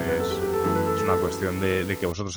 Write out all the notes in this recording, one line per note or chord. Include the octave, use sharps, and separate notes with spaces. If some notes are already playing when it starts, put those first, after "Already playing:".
Already playing: F#1 E2 C3 F#3 E5
B4
A4
G4
G4
A4
F#2 E3 A3 A4
B4
A4
A4
A4